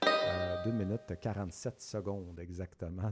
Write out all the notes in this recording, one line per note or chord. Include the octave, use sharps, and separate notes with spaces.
G4 D#5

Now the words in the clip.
euh, d'une minute 47 secondes exactement.